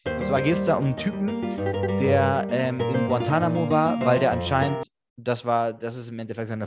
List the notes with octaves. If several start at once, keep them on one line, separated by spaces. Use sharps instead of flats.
D#2 C5
G3 C5
D#2 C5
G3
D#2
D#3
D#2 D#5
G3
A#3 A#4
G3 F4
G2 D#4
G4
G2 A#4
G4
G3 A#4
G2
G3
G3
A#3
A#2
A#2 A#4
A#3 C5
A#2 A#4
F4
A#2 D#4
A#2
A#3
A#3 D#4
A#3
C3 C5
F3
F2
F3
C3 A#4